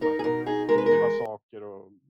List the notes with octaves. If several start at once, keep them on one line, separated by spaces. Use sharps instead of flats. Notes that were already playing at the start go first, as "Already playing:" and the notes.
D#4 A#4
G#4
B2 A#4
D#4 G#4
G#3 A#4
B4
A#4
E3